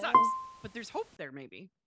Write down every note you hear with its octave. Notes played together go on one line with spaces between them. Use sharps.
C6